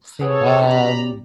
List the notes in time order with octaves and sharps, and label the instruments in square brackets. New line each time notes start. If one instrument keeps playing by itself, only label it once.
[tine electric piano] G#4 B4 F#5 [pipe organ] A4 C#5
[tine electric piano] C#4 G4 D5 [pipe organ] A#5 B5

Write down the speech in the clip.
Sim.